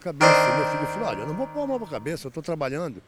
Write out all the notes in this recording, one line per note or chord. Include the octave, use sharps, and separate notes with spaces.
D#3 C4 D4 C5 D#5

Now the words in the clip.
cabeça. E meu filho falou: Olha, eu não vou pôr a mão para a cabeça, eu estou trabalhando.